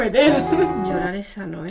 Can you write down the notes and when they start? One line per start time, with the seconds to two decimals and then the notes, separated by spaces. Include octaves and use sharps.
0.22 E4
0.26 E2 C#3 E3 F#4
0.47 G#4
0.69 F#4
0.90 C#3 E3 D4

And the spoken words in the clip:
meter? Llorar es sano, ¿eh?